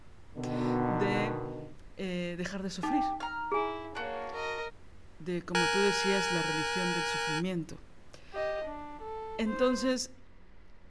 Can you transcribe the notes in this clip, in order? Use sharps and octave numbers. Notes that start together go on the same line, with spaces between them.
B2 D3 D#3
D#4 G4
A#5 F6
E4 G#4 G#5
A#3 D4 F#4 C#5
A#4 D#5
A#4 G#5 F#6
G4 D#5
D4
A4
C5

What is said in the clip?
de eh, dejar de sufrir, de, como tú decías, la religión del sufrimiento. Entonces,